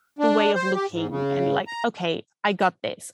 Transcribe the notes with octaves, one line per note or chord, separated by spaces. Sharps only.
D4
C5
G4
G#2
C#3
A#5